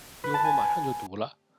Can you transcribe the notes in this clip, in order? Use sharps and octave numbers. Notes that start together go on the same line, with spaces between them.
B4
A5
G#5